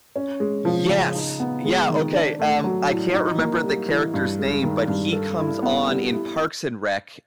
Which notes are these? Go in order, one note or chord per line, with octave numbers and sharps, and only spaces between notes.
C#4
G#3
F3
C#3
D#4
B3
G#3
D#3
D4
A3
F#3
A2
D#4
A#3
G3
E3
G2
G#3
D#3
G2
A4
E4
B3
G3
E4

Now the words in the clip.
Yes. Yeah. Okay. Um, I can't remember the character's name, but he comes on in Parks and Rec